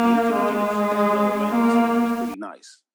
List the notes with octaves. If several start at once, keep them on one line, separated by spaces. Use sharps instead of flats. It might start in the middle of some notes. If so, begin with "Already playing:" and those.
Already playing: A#3
G#3
A#3